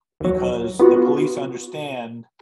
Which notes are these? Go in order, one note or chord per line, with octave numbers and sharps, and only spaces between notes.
D#2 F#3
B3 F4 F#4